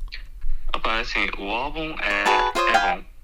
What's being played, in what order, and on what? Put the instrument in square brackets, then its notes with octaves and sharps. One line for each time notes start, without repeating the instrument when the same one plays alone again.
[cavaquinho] C#5
F#4 G#4 B4 A5
F4 C5 C#5 D#6
B4 F5 G5 G#5